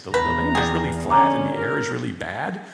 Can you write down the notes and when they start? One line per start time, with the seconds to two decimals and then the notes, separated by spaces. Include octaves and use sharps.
0.14 E2 B4 A#5
0.55 G3 G#4
1.10 D3 C#4 A#5 D6
1.55 A#4